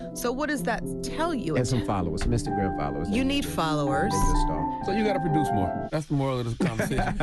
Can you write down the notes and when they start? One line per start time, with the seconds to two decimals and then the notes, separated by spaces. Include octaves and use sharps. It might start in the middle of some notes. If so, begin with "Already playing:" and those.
Already playing: C3 F3 B3 E5
0.11 E4
0.35 E4
0.58 F3
0.82 C3
1.05 B3
1.29 E4
1.52 C3
1.75 D4
1.99 G3
2.23 D3
2.46 G3 G5
2.70 F4
2.93 F4
3.17 D4
3.40 D3
3.64 D4
3.87 D3 G5
4.10 D3 B5
4.34 F4 A5
4.57 C4 A5
4.81 A2 G5
5.04 C4 G5
5.28 G3 G5
5.46 F5
5.52 A2
5.63 E5
5.75 A2